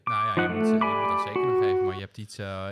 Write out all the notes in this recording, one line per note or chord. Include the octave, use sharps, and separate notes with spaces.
D6
F3 D#4 F#5
A3
G4 D5 G#5 B5 D6
F#4